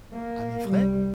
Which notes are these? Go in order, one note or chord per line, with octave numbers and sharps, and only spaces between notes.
A#3
C2 G3